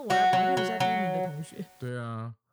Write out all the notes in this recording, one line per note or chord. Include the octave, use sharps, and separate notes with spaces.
F#3 F#4
F#3
F#3
F#3